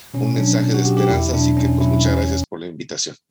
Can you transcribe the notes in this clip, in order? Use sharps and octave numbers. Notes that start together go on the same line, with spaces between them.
B2 C#4
F#3 D4
B2
F#4
F#3 G4
G4
E2 E4
B2 F#3 D4
E2 C#4
B2 F#3 E4
E2 C#4